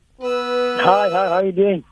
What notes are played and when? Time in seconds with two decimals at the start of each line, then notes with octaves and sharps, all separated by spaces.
0.21 B3 B4 E6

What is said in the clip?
Hi, hi, how are you doing?